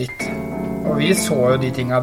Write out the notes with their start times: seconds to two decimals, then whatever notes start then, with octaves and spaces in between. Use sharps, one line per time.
0.09 C7
0.19 D#2 C#3 F#3 A3 C#7
0.51 D#2 C#3 F#3 A3
0.85 A2 F3 A3
1.06 D7
1.16 A2 F3 A3 C#7
1.49 F2 C#3 E3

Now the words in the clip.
dit? Og vi så jo de tinga